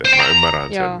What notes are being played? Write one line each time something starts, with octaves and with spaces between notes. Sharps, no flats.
C5
G5
A#5